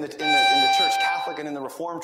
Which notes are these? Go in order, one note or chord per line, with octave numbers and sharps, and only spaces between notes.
G5